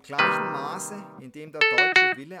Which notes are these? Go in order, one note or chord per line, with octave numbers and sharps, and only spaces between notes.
C3 D#3 G3 A#3 B4
A4
F#4
F#4